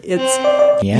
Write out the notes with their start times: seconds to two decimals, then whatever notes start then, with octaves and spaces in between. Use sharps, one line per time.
0.16 C4
0.44 D5
0.59 D5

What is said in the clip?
It's Yeah.